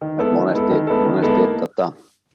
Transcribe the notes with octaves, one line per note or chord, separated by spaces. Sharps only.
D#3
G#3 B3 E4 A4
D#3
G#3 B3 E4 A4
D#3
G#3 B3 E4 A4
D#3
G#3 B3 E4 A4
A#3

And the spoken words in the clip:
et monesti, monesti tota,